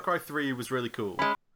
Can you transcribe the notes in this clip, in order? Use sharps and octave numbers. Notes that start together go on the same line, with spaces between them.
G#3 C#4 B5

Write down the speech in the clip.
Cry 3 was really cool.